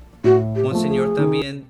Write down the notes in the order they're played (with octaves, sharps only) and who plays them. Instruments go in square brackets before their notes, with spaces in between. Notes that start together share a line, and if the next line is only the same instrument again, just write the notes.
[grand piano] A2 [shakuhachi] F#4
[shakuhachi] G4
[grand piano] F3 A3
[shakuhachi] G#4
[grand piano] D#3